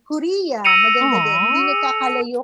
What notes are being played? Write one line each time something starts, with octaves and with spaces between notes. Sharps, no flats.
E6 A#6 C#7 D#7 F7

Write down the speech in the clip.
Korea, maganda din. Hindi Aww. nagkakalayo